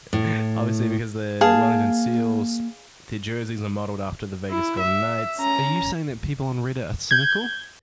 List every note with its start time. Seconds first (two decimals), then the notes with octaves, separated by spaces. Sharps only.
0.13 A2
1.41 A#3 G#4 F5 A5
4.51 E4
4.80 E5
5.38 C#4 A#5
7.11 G6 G#6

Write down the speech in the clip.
Obviously, because the Wellington Seals their jerseys are modeled after the Vegas Golden Knights. Are you saying that people on Reddit are cynical?